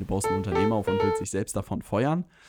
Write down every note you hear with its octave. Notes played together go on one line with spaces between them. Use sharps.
A4
G4
A4
A#4
A4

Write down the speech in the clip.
Du baust ein Unternehmen auf und willst dich selbst davon feuern.